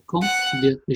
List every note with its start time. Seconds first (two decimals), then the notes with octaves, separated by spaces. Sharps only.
0.22 F#5